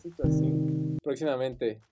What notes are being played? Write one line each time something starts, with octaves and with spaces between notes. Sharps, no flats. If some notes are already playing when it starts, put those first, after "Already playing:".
C3 D#3 G3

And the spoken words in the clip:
situación. Próximamente